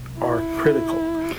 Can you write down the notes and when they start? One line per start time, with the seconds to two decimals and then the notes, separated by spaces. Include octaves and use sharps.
0.19 E4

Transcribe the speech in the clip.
are critical